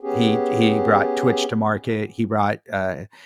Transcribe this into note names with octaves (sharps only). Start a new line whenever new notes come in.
B3 C#4 G4 G#4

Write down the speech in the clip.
He he brought Twitch to market. He brought uh,